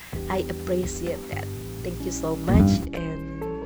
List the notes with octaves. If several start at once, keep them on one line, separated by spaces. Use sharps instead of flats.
A#2
F2
G2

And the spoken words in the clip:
I appreciate that. Thank you so much and